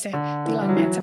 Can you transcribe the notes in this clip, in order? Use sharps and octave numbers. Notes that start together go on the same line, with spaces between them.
D3
E3
G3
F#3
E3
F#3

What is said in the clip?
se tilanne, että sä